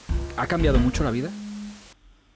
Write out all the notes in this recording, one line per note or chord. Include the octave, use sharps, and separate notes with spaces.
C#2
A#1 G#3
G3 A#3
G#3